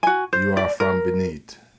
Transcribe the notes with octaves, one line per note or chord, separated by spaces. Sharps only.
F#4 G#5
C5
D5
A#4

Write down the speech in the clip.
you are from beneath.